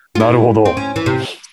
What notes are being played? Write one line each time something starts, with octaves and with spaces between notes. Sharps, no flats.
F4
E4
C4
C#4
E3
C3